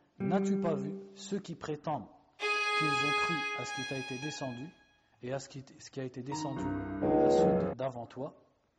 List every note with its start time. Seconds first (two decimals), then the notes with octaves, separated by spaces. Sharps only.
0.20 G3
2.40 G#4 G#5
3.68 G#5
6.30 D#3 A#5
6.56 C2 G2
7.02 C#2 D#3 G#3 A#3
7.36 F#2 E3 F3